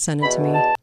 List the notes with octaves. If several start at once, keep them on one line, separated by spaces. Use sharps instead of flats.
E2 B2 B5
A5